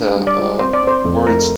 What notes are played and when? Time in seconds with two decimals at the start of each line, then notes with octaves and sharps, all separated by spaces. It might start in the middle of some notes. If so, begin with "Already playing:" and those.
Already playing: D4
0.16 G3
0.27 D5
0.38 F4
0.59 C4 C5
0.73 D5
0.82 C4
0.87 C5
1.04 F2
1.27 A3 A#4